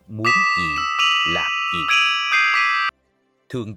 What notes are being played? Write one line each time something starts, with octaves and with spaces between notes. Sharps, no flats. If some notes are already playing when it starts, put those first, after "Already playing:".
D6 D#6 B6 E7
E6 E7
D6 E6 D#7 F7 F#7
E6 G#6 D7 D#7 F7 F#7
D#6 G6 C7 D#7
D6 B6 D#7